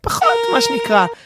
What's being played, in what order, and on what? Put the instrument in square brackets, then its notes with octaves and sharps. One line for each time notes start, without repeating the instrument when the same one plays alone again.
[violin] A#4